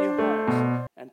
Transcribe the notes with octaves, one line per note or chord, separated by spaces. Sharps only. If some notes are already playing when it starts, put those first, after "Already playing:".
Already playing: D4 C5 D5
A3
B2